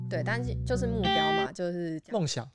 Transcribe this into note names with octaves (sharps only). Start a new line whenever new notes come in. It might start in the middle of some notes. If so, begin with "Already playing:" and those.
Already playing: B2 F#3
B2
C#2
F#3
A3 G4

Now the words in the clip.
对，但是就是目标嘛，就是梦想。